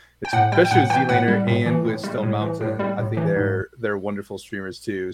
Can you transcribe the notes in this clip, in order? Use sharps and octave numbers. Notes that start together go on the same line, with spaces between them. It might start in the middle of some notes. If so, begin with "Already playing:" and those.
G5
A2 F#5
G3 G5
G5
A2 F#5
E3 G5
A2 F#5
G3
A2
E3
A2
G3
A2
E3
A2
G3
A2
E3
G#2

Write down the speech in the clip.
especially with Z Laner and with Stone Mountain. I think they're they're wonderful streamers too.